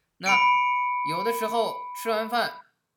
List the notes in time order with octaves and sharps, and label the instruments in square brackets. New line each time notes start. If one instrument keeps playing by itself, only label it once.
[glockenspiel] B5 C#7 D7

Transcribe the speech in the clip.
那有的时候吃完饭，